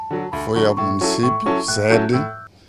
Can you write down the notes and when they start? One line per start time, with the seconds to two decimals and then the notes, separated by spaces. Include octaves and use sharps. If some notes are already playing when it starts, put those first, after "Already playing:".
Already playing: A5
0.10 D3 F#3
0.32 D2 B5
0.56 D3 F#3 C#6
0.77 A2 C#6
1.01 F#3 C#4 E4 A4
1.23 A2 C#6
1.46 F#3 C#4 E4 A4
1.68 A2 F#6
1.90 F#3 C#4 E4 A4 G6
2.13 A2 E6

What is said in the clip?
fui ao município, sede,